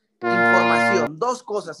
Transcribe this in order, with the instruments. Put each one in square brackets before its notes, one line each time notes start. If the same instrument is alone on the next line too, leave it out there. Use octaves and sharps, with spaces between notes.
[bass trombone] A#2 [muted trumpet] F4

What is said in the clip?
información, dos cosas.